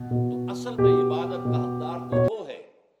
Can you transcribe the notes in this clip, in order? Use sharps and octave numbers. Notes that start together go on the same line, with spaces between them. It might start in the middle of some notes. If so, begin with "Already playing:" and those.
Already playing: B2
B2
B2 G4
B2
B2 C#5